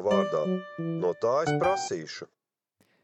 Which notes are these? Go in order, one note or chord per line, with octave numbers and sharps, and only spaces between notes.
G3 D5
F#3
E3
D3 F#5
G5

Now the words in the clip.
vārdā, no tā es prasīšu.